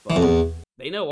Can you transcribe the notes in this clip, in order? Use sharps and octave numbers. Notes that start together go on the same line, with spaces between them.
E3
F2
E2